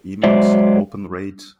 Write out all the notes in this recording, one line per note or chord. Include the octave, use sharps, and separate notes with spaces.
F#3 G#3 C5 D5 E5